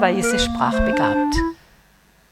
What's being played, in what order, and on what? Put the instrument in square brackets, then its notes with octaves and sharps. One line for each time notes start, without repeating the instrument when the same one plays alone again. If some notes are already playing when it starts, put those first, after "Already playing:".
Already playing: [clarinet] A#3
[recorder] A#4
B4
[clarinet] A#3
[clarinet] A3 [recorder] C5
[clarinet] D4
D4
E4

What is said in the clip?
Weise sprachbegabt.